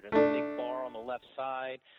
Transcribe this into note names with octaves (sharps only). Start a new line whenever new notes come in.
A3 D4